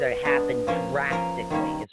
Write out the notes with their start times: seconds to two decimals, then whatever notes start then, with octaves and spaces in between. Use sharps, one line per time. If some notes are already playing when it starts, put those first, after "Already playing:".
Already playing: B3
0.25 G#3 B3 D4
0.67 F3 A#3 C#4 F4 A#4
1.10 F3 A#3 C#4 F4 A#4
1.50 D#3 G3 A#3 C#4